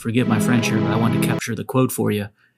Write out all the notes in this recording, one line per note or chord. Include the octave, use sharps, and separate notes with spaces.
C3 E3 G#3 E4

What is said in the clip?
forgive my French here, but I wanted to capture the quote for you,